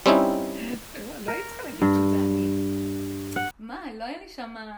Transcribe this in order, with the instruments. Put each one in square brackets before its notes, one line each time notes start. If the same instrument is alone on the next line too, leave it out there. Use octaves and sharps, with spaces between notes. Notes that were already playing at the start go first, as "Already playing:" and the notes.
[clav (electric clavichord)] G3 C4 C#4 D#4 E4
[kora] A#4
G2
F#5